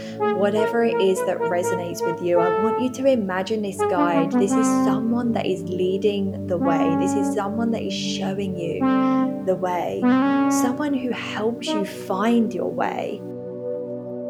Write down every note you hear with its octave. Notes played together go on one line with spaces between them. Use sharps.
G#4
A#4
A#4
B4
A#4
A#4
A#4
A4
G#4
D4
C#4
B3
C4
C4
C#4
C4
B3
C4
C#4
D#4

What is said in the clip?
whatever it is that resonates with you. I want you to imagine this guide. This is someone that is leading the way, this is someone that is showing you the way, someone who helps you find your way.